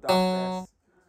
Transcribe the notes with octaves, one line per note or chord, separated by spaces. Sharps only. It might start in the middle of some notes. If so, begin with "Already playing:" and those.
F#3